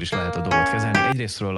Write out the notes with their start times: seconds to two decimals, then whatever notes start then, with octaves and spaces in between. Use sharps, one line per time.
0.12 A#3
0.51 C#4
0.95 G4